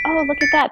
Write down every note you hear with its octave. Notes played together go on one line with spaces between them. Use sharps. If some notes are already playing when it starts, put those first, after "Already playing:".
Already playing: B6 D7
A6 C#7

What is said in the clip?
Oh, look at that.